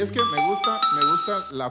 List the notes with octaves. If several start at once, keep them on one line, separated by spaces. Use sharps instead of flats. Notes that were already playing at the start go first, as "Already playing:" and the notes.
D6
G5
D#6
E6
E6